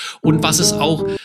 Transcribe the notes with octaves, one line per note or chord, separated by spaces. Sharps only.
A#1 G#2 D#3 A3
G#3
G3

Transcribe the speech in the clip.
und was es auch,